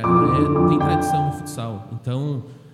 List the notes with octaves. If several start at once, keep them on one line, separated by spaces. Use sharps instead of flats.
F2 D6
D3
D3
F2 D6
D3
G5